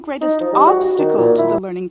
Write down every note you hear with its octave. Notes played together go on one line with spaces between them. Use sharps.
D#4
F3
G3
F#4
F#4
D#3
A#2
E4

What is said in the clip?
greatest obstacle to the learning